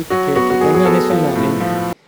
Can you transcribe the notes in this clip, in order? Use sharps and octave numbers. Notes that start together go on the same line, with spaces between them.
F#3 F#4
B3 F#4
F#4
F#3 G#4
G#4
B3 A4
F3
A2
F3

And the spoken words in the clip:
que, tengan eso en la mente.